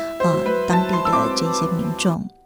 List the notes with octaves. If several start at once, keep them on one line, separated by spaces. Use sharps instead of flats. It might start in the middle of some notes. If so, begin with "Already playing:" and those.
Already playing: E4 E5
C5
F#3
B4
F#3 A5
C6
E6
C4 D6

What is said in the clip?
呃，当地的这些民众。